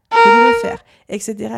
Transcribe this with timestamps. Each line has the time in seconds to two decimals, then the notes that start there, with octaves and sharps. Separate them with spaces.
0.13 A#4